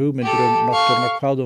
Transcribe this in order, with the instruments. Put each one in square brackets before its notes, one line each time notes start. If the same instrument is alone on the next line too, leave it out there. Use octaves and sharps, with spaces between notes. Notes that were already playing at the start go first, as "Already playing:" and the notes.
[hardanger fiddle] G4 A4
F5 C#6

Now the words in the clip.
hugmyndur um náttúruna hvað